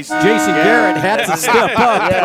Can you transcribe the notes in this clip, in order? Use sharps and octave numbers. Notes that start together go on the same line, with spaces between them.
D#4 F#5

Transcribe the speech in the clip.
Jason Garrett, Garrett. had to step up, yeah.